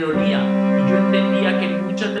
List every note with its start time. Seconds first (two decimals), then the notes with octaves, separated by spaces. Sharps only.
0.11 G3 C4